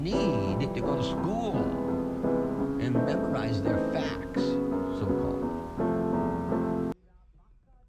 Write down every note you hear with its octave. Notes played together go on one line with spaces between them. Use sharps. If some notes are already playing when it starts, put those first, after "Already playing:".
Already playing: F2
C3 E3 G3
F2
C3 E3 G3
F2
C3 E3 G#3 B3
F2
C3 E3 G#3 B3
C#3
E3 A3 C4 D#4
C#3
E3 A3 C4 D#4
F#2
C#3 F#3 B3
F#2
C#3 F#3 B3
E2
C3 F3 A3
E2
C3 F3 A3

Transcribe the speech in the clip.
need to go to school and memorize their facts, so called.